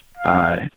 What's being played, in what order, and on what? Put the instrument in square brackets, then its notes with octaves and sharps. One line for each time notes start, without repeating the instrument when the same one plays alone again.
[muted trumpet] F5